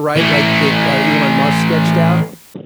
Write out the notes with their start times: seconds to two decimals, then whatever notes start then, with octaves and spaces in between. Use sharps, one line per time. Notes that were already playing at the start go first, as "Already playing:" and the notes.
0.16 E3 A3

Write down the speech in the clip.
right, like that uh, Elon Musk sketched out?